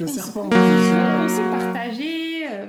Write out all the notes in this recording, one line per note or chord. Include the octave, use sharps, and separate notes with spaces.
F#3 A#3